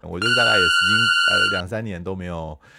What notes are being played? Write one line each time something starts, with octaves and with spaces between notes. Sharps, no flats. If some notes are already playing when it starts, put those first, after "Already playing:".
F6 F#6